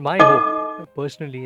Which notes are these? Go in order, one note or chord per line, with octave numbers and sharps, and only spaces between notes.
D#4 A4 D#5 D6